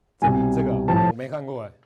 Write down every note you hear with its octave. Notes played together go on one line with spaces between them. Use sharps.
C2 B2 G3 G#5
A2 F3 A5